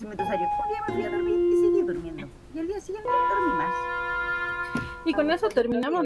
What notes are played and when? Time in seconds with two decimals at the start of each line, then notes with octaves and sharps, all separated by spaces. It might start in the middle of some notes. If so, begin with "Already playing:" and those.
0.19 G#5
0.88 F4
3.05 F4 B4 B5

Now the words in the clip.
el mitosaurio, un día me fui a dormir y seguí durmiendo. Y al día siguiente dormí más. Y con eso terminamos